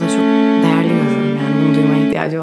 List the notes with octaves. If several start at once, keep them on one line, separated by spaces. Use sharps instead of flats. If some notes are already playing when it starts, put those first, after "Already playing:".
Already playing: A3 C#4
G3 A#3
A3 C#4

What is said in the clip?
da çok değerli görüyorum yani bunu duymaya ihtiyacı